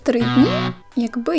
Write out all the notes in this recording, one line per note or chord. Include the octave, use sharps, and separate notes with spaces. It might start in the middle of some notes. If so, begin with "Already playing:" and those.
B2
F#3